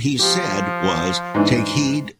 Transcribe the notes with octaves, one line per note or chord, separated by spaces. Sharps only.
F3 G4
G#2 E3 D4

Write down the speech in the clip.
he said was, Take heed